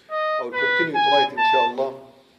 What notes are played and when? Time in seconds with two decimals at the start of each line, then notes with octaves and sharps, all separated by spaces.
0.11 D#5
0.53 B4
0.95 G#5
1.38 A5